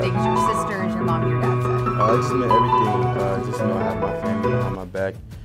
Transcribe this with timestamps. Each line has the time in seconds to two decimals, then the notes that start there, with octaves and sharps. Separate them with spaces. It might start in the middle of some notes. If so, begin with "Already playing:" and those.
Already playing: B2
0.15 A2 G#5
0.25 A5
0.36 E3 B5
0.46 C#6
0.57 E3 D#6
0.79 A2
1.01 B2
1.22 B2
1.43 B2 D#6
1.65 B2 D#6
1.86 B2 E6
2.00 C#6
2.08 B2 D#6
2.30 B2 D#6
2.50 B2 B5
2.68 A5
2.72 B2 B5
2.87 F#5
2.94 B2
3.02 F#5
3.16 B2
3.37 B2
3.53 B4
3.59 A2 C#5
3.80 E3 A4
4.02 E3 B4
4.22 A2
4.44 B2 B4